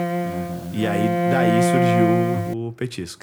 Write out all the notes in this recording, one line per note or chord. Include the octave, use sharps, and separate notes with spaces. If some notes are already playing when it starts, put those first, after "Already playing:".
Already playing: F3
F3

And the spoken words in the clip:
Uhum. E aí daí surgiu o petisco.